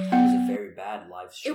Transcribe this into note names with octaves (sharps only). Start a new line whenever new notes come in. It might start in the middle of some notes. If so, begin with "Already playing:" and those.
Already playing: F#3
B3 F#5